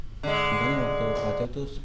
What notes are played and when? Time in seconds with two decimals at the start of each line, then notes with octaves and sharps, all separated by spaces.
0.23 D3 G#3